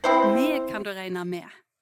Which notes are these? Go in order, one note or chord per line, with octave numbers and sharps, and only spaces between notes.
C4 E4 C5